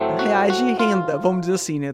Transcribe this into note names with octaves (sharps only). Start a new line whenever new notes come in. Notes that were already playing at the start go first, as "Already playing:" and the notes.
Already playing: A2 F#3 A3 C4
F#4
F#4
F4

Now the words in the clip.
reais de renda, vamos dizer assim, né?